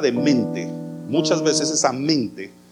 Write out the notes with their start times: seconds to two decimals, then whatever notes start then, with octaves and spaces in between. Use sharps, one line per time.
0.16 E3 B3 D4
1.14 D#3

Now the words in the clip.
de mente, muchas veces esa mente,